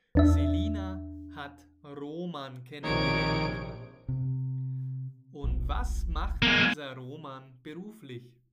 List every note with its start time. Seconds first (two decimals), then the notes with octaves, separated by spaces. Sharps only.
0.15 E2 D4 E5
2.84 A#1 C3 D#3 A#3 C#5 D7
4.08 C3
5.44 D1 A#1
6.42 G#3 A#3 B3